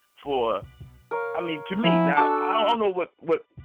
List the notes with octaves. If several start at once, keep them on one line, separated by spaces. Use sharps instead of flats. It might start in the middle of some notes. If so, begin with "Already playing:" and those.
A#4 C#5 F5
F3 E4 F#5 G#5 B5
D4 F#4 A4 A5 E6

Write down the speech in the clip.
for. I mean, to me, now I don't know what what